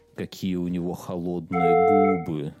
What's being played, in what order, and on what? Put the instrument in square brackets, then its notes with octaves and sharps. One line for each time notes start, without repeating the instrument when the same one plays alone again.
[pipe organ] A4 F5 F#5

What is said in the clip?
какие у него холодные губы.